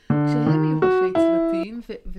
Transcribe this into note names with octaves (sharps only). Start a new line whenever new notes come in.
D3
D#3
F#4
E4